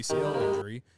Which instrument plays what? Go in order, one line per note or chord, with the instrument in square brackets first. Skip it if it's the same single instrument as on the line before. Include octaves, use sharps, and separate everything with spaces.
[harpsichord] D#3 [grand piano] G4
[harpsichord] G3
A#3
[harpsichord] G#3 [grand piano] G4